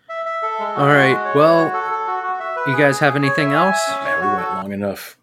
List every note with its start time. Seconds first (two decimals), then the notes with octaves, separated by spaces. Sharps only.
0.09 E5
0.26 E5
0.43 A4
0.59 G#3
0.75 F#4
0.92 F#4
1.08 G#3
1.25 C#5
1.41 C#5
1.58 F#4
1.74 A4
1.91 A4
2.07 F#4
2.23 F#4
2.40 E5
2.56 B4
2.73 G#4
2.89 G#4
3.06 G#4
3.22 C#5
3.39 E5
3.55 G#5
3.71 E5
3.87 C#4
4.05 C#5
4.21 F#4
4.38 A4